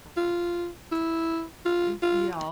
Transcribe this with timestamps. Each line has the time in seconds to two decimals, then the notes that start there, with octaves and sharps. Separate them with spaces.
0.17 F4
0.92 E4
1.65 F4
2.02 F4